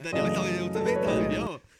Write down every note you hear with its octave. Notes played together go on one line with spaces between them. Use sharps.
F#2 C#3 E3 A3 E4 D#5
A4
B4
C#5
B1 A2 G#3 D#4 D#5